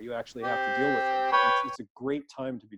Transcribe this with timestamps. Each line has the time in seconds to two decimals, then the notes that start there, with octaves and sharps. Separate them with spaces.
0.42 C4 G4
1.32 B4 C#5 G5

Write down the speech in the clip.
You actually have to deal with them and it's, it's a great time to be